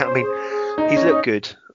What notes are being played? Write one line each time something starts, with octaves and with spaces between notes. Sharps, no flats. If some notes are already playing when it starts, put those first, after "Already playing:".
Already playing: C#4 C5
G#4
G#4
D#4 D#5
C#4
D#4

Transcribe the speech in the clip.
I mean, he's looked good.